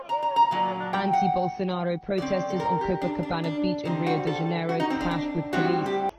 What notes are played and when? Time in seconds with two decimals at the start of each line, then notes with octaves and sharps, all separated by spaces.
0.09 A#5
0.23 A#5
0.36 A#5
0.51 A#2 F#3
0.93 G5
1.13 F#5
2.18 D3 F#3 C4 D5
2.50 A4
2.60 A#4
2.81 G4
3.02 D4
3.23 D4
3.44 D4
3.85 D3 G3 C4 D#4
4.07 F#4
4.27 A4
4.69 F#4
4.80 D#4
4.90 C4
5.01 D4
5.11 D4
5.53 A2 G3 C4 F#4
5.86 G4